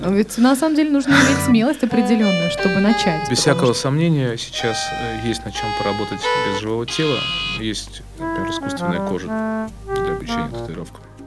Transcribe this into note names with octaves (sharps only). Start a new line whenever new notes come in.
F#2 D3 B3 D5 B5
B3
D5
G4
G#4
B4
D#5 G5
G#4
A4 B4
F4 G#4
E4
C#4
F3
G3
A3
G4
A#3
A#2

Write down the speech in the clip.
деле. Ведь на самом деле нужно иметь смелость определенную, чтобы начать. Без всякого что- сомнения, сейчас э, есть над чем поработать без живого тела. Есть, например, искусственная кожа для обучения татуировкам.